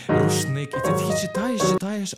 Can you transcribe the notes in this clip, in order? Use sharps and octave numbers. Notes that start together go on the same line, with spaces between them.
G#2 D#3 F#3 D#5
C5
G#2 D#3 F#3 C#5
D#5
C5
D#3 F#3 C#5